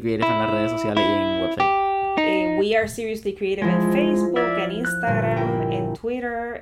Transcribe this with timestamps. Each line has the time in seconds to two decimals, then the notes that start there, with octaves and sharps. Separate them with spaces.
0.22 E4
0.97 E4
1.60 G4
2.18 D#4
3.62 F3 G#3 E4 F4
4.36 D5 E5 F6 G#6
4.85 F#6
5.07 G1 A#2
5.36 E4 A#4 G5